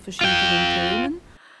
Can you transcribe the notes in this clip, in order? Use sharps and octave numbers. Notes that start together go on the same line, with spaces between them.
F4 G5